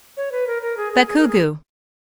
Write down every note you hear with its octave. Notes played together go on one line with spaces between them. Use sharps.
C#5
B4
A#4
A#4
G#4
G#4
G#4
A#4
G#4